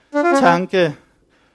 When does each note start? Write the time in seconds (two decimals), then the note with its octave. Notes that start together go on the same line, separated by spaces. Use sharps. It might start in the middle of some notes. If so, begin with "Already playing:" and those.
0.14 D4
0.23 F4
0.32 C#4
0.40 C4